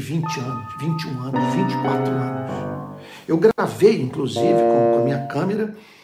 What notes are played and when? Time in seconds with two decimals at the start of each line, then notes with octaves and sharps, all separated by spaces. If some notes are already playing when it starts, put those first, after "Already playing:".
0.23 A5 D#6
1.33 C3 B3 D4 A#5 A6
1.84 C3 G#4 F#5
2.48 G1
4.36 A#2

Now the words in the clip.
20 anos, 21 anos, 24 anos. Eu gravei, inclusive, com, com a minha câmera,